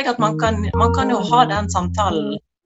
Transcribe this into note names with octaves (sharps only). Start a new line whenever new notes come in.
D#3
F2
F2 A#4
G#3
D#3
F2
F2
G#3